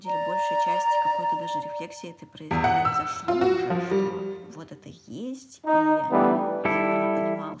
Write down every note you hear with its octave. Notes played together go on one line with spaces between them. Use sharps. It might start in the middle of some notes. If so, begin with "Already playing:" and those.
D5 A#5
E2
F#5
E6
F4
F#4
F3
G3
D#4
D3 E3 G3 A3 B3
G3 E4 A4